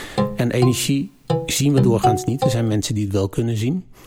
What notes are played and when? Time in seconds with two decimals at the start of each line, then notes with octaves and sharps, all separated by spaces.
0.18 G#2
0.62 F4
1.30 E3
1.78 C2
2.04 F#4
2.42 C4